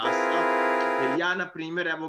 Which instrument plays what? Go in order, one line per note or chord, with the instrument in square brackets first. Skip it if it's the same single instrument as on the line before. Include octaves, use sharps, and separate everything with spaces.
[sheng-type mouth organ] C4 E4 F4 G#4 A#4 B4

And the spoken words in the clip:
masa. Jer ja, na primjer, evo